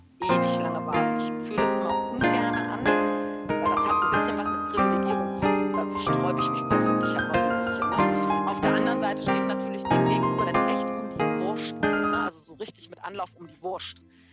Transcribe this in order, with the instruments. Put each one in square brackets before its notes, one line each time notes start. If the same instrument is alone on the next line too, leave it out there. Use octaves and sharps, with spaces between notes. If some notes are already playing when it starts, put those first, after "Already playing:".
[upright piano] A#5
[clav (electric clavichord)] A#2 F3 C4 F4 C5 [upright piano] C6
[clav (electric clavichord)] D#3 A#3 F4 A#4
[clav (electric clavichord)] G#3 C4 G4 C5 [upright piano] A#5
[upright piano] A#5
[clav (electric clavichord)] A#2 G#3 D4 F4 [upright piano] G6
[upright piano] G#6
[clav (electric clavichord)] G#3 D4 F4 G#4 C5 [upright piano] G#6
[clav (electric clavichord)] G#3 D#4 A#4
[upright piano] C6
D6
D#6
F6
[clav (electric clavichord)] G#3 D4 G#4 [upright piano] G6
[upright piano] D#6
[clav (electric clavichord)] G3 C4 G4 [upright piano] D6
[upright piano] G5
G#5
[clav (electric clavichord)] G3 D4 G#4 [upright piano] A#5
[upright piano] C6
C6
[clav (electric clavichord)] C3 D#3 A#3 [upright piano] D6
[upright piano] D#6
[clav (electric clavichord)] A#2 G#3 C4 D#4 [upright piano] D#6
[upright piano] D#6
F6
G6
[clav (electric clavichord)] A#3 F4 C5 [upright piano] G6
[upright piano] F6
F6
D6
A#5
[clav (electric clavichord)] D#3 G3 D4 F4 [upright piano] C6
[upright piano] G#5
[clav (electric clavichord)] D#3 G#3 C4 [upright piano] G5
[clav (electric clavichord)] G3 C4 G4 A#4
[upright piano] A#5
[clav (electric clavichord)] C3 F3 A#3 D#4 [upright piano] G#5
[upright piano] A#5
C6
C6
[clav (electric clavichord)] G#3 C4 F4 [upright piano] D6
[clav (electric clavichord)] D#3 A#3 F4 G#4
[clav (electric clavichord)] G#3 D4 G#4 [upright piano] G6
[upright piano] F6
D#6
F6